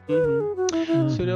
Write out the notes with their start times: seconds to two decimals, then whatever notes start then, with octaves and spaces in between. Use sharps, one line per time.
0.09 B4
0.25 A#4
0.40 G#4
0.56 F#4
0.72 E4
0.87 E4
1.02 D#4